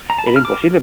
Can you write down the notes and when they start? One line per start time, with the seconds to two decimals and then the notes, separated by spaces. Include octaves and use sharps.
0.10 A#5
0.18 A5
0.27 B5
0.36 F6
0.45 D6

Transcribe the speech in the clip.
era imposible